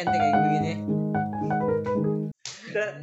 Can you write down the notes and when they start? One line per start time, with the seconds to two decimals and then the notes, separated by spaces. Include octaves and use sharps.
0.07 G#2 F#5
0.20 F5
0.33 D#3 G#3 F#5
0.60 G#2
0.88 D#3 G#3
1.14 G#2 F#5
1.33 G#5
1.41 D#3 G#3
1.50 F#5
1.60 B4
1.68 G#2 A#4
1.86 B4
1.95 D#3 G#3
2.04 G#4